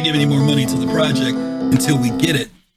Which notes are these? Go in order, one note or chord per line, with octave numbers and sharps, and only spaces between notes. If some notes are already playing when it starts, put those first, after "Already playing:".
Already playing: B3
A2
A3
F2
A3
C3
E3
C2
B3
C2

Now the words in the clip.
give any more money to the project until we get it.